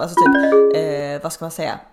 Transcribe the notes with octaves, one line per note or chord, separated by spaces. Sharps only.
F4
C#4
D5
D#5
G#4